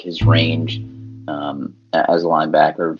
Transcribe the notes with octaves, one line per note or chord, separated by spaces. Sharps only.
A2 C4